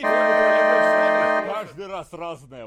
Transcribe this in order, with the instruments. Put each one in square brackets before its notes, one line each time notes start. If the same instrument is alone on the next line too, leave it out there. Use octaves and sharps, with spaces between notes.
[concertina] A3 D#4 D5 D#5 G5 C6